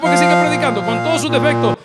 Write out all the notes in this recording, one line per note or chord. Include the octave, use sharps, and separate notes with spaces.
F3 F5
A#2
A#2
A#2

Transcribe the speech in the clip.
por qué sigue predicando? Con todos sus defectos,